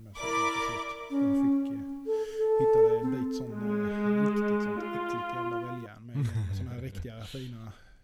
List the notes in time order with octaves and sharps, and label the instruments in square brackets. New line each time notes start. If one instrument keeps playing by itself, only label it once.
[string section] E4 A#4 D5 B5 D6
[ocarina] C#4
A4
A4
C4
[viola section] G#3
F4